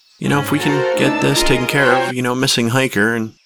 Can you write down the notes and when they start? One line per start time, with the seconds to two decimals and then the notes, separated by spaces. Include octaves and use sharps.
0.24 G#2 C#4
0.59 F#4 A4 A#4 C5 F5 A#5
0.97 C#2 A2 D4 D#4 A5 E6
1.30 F4 G#4 A#4 D#5
1.75 F4 F#4 C5 C#5 G5 A#5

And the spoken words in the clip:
you know, if we can get this taken care of, you know, missing hiker and